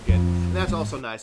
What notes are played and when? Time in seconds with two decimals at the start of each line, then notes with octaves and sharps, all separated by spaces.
0.08 F2
0.68 G#2